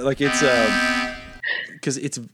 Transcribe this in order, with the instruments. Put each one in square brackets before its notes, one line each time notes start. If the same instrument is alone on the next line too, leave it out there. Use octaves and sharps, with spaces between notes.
[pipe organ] B3 C4 [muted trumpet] G4 [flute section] D#5 G6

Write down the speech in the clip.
Like it's um because it's